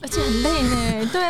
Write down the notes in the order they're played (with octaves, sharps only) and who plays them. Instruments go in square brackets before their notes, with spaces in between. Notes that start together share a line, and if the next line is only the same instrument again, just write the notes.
[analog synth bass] G#1 [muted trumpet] C4 [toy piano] G#4 [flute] D#6